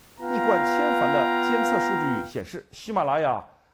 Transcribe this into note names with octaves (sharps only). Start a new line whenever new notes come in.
B3 F4 B4 F5 G5 A#5